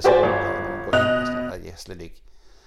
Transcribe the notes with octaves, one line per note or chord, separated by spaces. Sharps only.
F#4 G4 C5 D5 G#5
G1
B2 D#5 F#6 F7